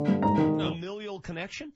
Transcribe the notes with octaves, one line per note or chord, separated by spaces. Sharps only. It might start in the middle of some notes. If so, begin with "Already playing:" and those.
Already playing: D3
G2
G#2 A#5
D#3